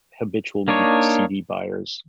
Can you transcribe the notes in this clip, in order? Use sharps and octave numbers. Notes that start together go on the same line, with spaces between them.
A#3 D4 D#4 C#5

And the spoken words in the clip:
habitual CD buyers.